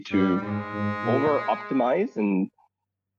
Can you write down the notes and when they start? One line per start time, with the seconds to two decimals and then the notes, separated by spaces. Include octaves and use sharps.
0.11 G2 G3
0.36 G3
0.42 G#2 G#3
0.74 G#2
1.03 A#2